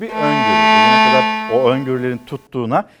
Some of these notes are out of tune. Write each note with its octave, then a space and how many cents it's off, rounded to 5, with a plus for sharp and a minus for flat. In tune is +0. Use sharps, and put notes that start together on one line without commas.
A3 -15